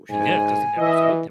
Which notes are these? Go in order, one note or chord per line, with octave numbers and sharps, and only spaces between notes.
G#2 G#5
E3 D#5 E5